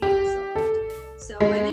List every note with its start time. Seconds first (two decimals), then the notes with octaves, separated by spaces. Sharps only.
0.02 G4
0.56 A4
1.41 G#3